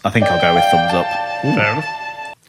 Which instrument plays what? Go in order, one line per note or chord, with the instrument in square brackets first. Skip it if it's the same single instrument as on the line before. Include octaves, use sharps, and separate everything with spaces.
[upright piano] D5 [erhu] G5
[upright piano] F5
[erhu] A5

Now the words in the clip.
I think I'll go with thumbs up. Hmm. Fair enough.